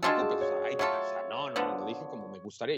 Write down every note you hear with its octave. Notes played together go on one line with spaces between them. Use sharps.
G#3 D4 F4 F#4 A4
G#4
C#5
F#3 A3 F4 A4 C#5
D3 F3 B3